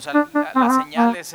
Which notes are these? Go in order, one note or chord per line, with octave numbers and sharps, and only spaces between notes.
D4
D4
C4
A#3
C4
A#3